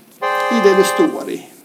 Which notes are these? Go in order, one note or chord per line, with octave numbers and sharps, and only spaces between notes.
G#4 C5 D5 G5 C6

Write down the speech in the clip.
i det du står i,